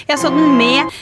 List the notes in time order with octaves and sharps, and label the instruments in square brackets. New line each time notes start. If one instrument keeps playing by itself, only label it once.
[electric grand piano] B2 F3 [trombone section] C4 C#4 [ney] E4 [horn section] C6